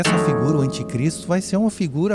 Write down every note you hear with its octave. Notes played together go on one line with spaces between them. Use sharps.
F2 D#3 F#3 G#3 A3 C#4